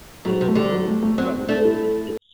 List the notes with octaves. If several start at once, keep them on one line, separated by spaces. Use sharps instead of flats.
A2 F#3
C3
A3
D3 G3
F#3
A3
A3
F#3 C4
C4
A3 D4
E4